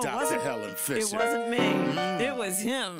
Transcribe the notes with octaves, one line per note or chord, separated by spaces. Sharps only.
A#4 D#5 A#5
A#4 F5
D3 F#3 C4 D4
D5 F#5